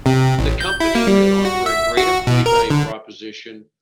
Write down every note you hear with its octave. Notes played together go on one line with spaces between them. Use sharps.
C3
A1
G6
E4
A#3
G3
F#4
E5
F#4
B2
A#4
D3